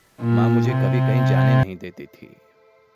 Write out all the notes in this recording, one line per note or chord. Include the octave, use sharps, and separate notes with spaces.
A#2
C3